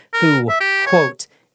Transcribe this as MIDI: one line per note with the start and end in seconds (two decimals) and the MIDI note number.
0.14 0.38 70
0.49 0.59 76
0.61 0.86 67
0.87 1.07 73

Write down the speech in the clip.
who, quote,